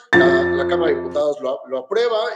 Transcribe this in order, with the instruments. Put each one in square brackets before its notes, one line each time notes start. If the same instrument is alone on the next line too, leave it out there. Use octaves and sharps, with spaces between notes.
[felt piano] F2 A6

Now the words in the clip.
la, Cámara de Diputados lo, aprueba,